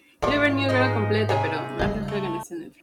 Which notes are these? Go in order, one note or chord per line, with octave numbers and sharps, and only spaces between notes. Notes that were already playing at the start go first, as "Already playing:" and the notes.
G#2 E3 A3 F4 C#5 D5
F3 G#3 D#4 B4 D#5
C3 D#4 G#4 C#5 E5 G#5
C#3 G3 D#5 F5
A3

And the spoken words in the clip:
Quiero ver New Girl completa, pero me da flojera que no esté en Netflix.